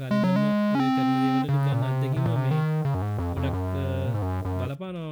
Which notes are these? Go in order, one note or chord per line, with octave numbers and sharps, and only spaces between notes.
G#3
F#3
G#3
C#4
C4
C#3
A#2
C3
C3
A#2
C3
D#3
C#3
F#2
G#2
F2
F2
F#2
A#2
G#2
F#2
F#2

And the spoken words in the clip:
කාලි දම්ම ඔය කරන දේවලින් ගන්න අත්දැකීම මේ ගොඩක් බලපාන